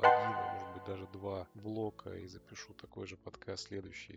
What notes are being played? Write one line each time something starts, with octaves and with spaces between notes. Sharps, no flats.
B4 D#5 F#5 G5 A5 C6